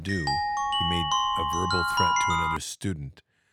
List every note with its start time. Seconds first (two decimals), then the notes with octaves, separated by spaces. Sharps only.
0.09 A#6
0.27 G#5
0.57 C#6
0.72 F#7
1.12 C6
1.53 C6
1.71 F6
1.97 B5
2.16 C7
2.30 D#6